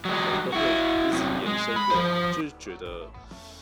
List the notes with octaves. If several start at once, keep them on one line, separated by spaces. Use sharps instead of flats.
F#3 G#3
E4 F#4
F#2 C3
G#3
B5
F3 C5